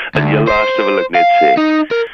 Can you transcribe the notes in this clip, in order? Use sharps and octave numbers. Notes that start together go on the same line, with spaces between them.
D2
C5
F5
D#4
A#4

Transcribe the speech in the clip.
En heel laaste wil ek net sê